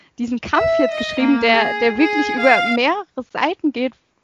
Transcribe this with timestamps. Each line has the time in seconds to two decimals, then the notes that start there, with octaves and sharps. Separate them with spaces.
0.55 E5
0.91 D#5
1.20 A#3
1.52 G#4
1.98 G#4
2.40 F5